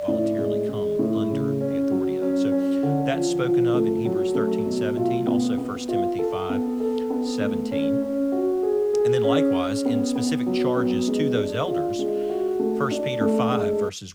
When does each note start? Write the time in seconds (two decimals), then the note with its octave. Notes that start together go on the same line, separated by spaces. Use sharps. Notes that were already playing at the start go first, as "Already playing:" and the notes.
Already playing: D5
0.08 A2
0.38 G#3
0.69 G#3
0.99 A2
1.30 C#3
1.61 C#4
1.91 F#3
2.22 C#4
2.52 C#4
2.83 D3
3.13 F3
3.44 F3
3.74 A3
4.05 F#3
4.35 A3
4.66 B2
4.97 F4
5.27 B3
5.58 B3
5.88 F4
6.19 A4
6.49 B3
6.80 A4
7.10 B3
7.41 A3
7.71 C#4
8.02 C#4
8.32 F#4
8.63 G#4
8.93 G#4
9.24 C#4
9.54 C#4
9.85 B3
10.15 B3
10.46 F#3
10.77 B3
11.07 G#3
11.38 D4
11.68 F4
11.99 G#3
12.30 F#4
12.60 A3
12.91 D4
13.21 A3
13.52 G#3